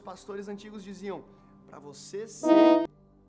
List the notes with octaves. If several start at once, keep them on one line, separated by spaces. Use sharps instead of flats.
B3 D#4 E4